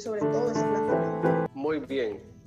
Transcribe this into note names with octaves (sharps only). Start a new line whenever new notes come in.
D3 A3 D4
D3 A3 D4
E3 A3 C4 G4 B4
E3 A3 C4 G4 B4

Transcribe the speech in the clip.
sobre todo ese planteamiento. Muy bien.